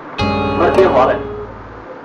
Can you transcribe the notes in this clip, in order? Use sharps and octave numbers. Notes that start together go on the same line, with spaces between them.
A1 F#2 D3 G3 G#3 C#4 G#4
A#3 D5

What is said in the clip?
markii hore